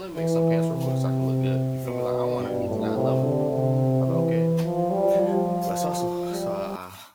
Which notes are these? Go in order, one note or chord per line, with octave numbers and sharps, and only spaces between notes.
E3
C3
B2
G2
A2
C3
D3
C3
E3
F3
G3
F3
G3